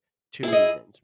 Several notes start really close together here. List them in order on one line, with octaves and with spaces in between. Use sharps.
E4 G#4 D#5